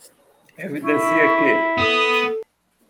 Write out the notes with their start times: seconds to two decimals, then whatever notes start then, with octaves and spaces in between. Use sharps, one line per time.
0.84 E4 C#6
1.78 B3 A4 D#6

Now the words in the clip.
evidencia que